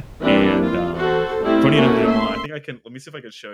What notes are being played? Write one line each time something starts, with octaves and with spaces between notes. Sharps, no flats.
E3 G3 A#3 C4 D4 E4
F4
F#4 A4 C5
G3 A3 C4 E4
A3 A#3 C#4 E4 F#4
E5 C6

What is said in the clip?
And um funny enough hold on i think i can let me see if i can show